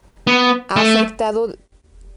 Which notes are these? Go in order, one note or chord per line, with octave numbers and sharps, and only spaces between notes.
B3
A3